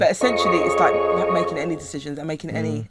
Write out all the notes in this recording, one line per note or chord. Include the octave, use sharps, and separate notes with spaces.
F2 G#4 C#5 D#5 C#6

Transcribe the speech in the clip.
But essentially, it's like making any decisions and making any hmm.